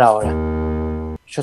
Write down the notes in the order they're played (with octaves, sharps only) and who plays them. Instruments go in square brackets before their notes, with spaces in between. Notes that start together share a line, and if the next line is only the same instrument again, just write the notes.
[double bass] D#2